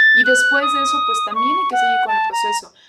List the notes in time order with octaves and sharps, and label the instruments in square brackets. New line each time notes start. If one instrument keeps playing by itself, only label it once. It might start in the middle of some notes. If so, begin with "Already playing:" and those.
Already playing: [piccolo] A6
F#6
D#6
D#6
C#6
F#5
A5
A#5